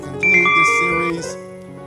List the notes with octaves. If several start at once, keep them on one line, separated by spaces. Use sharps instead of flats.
D7
C7
D6